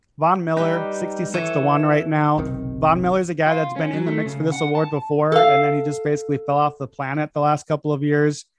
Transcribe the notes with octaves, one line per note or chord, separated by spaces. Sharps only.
G3 D#4 G4 B4
E3 A4 C#5
F#1 B1 C3 D#3
F4
C#4
F#3
A3
C#3
F#5
A5
A4 F5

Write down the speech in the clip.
Von Miller, 66 to 1 right now. Von Miller is a guy that's been in the mix for this award before, and then he just basically fell off the planet the last couple of years.